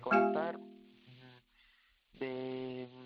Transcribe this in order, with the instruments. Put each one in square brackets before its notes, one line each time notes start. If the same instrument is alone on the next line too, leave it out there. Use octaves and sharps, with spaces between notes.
[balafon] G#3 B3 F4 G4 F5 G#5